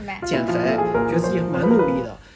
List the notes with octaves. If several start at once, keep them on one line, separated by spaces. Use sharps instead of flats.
F4
A#2 E4
F3 F4
A#2
A4
F3 G#4
A#2 A#4
F3
A#2 C5
F3
F3 C5
B4
F3 A#4
B4
A#2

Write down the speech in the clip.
减肥，觉得自己蛮努力的，